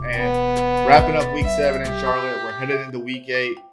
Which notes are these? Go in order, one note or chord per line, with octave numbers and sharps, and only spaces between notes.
B3
E5
G4